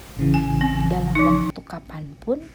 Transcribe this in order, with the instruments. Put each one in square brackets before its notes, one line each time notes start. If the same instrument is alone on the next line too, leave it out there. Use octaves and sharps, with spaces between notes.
[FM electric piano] A1 C#3 E3
[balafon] G#5
C4
F3 D#4